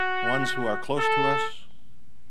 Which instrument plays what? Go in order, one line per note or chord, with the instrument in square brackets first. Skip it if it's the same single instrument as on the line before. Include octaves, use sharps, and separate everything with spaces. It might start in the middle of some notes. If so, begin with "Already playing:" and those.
Already playing: [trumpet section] F#4
A4